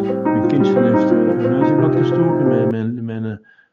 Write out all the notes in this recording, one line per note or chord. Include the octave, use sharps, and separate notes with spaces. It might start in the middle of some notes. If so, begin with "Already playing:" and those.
Already playing: A2 G3
C4
D#4
A#2
G3
C4
D#4
A#2
F3
C4
D#4
C3
F3
C4
D#4
C3